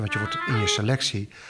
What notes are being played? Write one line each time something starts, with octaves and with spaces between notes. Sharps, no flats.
D4
E4
F4
A4
G#4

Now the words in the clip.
Want je wordt in je selectie